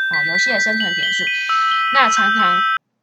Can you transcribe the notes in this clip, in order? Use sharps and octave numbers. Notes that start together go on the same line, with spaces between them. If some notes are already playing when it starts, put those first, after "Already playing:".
Already playing: G6
B6
B6
B6
F#7
G7
D#7
E6
G7
E6
G6
E6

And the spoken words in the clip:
哦，游戏的生存点数，那常常